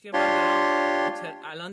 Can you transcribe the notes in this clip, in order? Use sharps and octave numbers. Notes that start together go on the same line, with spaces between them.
D4 F4 G4 C#5 C6